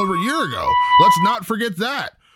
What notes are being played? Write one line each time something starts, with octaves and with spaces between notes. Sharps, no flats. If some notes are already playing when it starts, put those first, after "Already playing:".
Already playing: C#6
B5